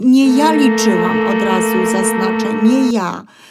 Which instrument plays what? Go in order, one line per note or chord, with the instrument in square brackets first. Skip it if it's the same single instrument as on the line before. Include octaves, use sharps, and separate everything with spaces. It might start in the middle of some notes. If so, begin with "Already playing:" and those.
[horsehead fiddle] A3 A#3